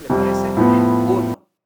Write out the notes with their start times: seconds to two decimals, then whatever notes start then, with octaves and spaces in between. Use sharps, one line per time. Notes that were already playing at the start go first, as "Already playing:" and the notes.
0.09 F2 C3 G3
0.57 A2 F3 B3